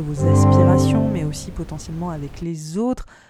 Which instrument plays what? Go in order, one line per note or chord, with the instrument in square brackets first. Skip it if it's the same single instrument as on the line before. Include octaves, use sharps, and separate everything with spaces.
[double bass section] G2 D3 G3 C4